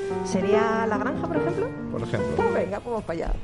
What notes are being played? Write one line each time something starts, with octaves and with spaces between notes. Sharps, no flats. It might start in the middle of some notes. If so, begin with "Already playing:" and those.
Already playing: G4
F#3
A2
G4
G3 G#4
G3
C4
E3
D3 A#4
D3
A#3
F3
A2 B4
G3 A#4